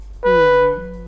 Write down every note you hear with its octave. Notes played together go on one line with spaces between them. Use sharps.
B4